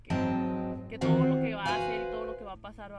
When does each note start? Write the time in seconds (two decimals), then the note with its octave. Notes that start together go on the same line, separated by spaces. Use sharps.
0.10 G#2 F#3 C4 D#5 G5 A5
1.01 D#3 E3 C4 F4 F#4 F#5
1.66 F#4 B4 C5 F5 G#5